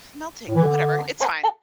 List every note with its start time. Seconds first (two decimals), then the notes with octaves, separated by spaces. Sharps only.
0.48 A2
0.55 E3
0.62 D3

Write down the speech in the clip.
melting. Whatever. It's fine.